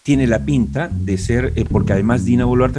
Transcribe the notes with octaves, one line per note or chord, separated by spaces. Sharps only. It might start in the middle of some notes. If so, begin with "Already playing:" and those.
C#2
F#2
D#1
G#1 F#2 A2 D3
F#2
G#1 B3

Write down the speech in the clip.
tiene la pinta de ser, eh, porque además Dina Boluarte,